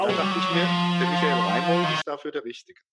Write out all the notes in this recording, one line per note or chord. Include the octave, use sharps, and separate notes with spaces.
F#3
G3
F#3
F3
D#3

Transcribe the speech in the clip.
Und da dachte ich mir, der Michael Reimold ist dafür der Richtige.